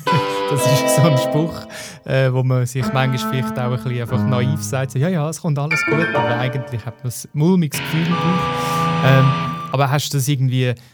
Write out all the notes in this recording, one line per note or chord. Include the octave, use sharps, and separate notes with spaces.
G2 G3 B4
A3 C4 E4 D#5
A3
G#2
F6 A6 C#7 D7
A2 A3
G6 A6 D#7
G2 A4 D5 F#5 A#5
D4
E2 C#3
E3 D6